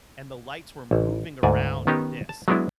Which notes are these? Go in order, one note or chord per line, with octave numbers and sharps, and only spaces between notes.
A1
D2 G#2 D5 G#5
D#3 B3 C#4 D#4 G4
A5
F#3 G#3 B3 D4 E4